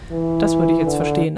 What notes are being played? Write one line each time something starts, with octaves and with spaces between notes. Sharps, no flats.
E3
D3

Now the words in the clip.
Das würde ich jetzt verstehen.